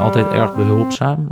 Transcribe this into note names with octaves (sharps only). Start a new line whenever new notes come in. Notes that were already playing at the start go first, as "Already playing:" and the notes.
Already playing: G3
C4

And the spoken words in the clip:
altijd erg behulpzaam.